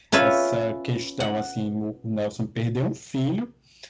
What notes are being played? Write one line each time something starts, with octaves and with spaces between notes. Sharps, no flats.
C#4 F4 B4 C#5 E5
F#5